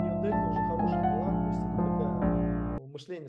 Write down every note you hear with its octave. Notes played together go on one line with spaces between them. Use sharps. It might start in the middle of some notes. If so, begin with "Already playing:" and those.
Already playing: A#1 G#2 F3 E5
A#1 A5
A5
G#2 F3 G#5
F5
F#5
A#1
G#2 F3
A#1